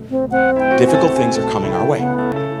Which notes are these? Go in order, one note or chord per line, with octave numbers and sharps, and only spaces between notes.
C4
C4 F#5
G5
G#5
G#5
A5
G5
B3 F#5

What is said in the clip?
difficult things are coming our way.